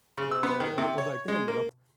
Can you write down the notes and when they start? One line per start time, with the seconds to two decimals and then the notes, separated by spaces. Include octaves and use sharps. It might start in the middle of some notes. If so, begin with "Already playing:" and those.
0.18 C#3
0.31 E6
0.43 B3
0.60 D#3
0.78 C3
0.98 C#5
1.28 G#3
1.48 A#3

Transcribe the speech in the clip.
Eh, og, det, og det er jo ikke noe hemmelighet at,